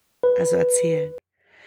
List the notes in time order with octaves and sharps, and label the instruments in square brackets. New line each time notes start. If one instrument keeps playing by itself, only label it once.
[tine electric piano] B4